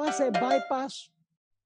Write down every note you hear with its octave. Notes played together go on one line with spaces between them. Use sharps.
G3 E5 F#5
G3 D#5 F5
F5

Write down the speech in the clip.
hace bypass.